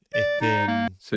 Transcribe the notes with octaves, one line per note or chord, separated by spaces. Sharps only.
D5
D#4
A#3